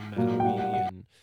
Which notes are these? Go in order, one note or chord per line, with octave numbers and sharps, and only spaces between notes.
A#2 F#3 A#3
G5
A#2 G3 A#3 F#5
F#5
F#5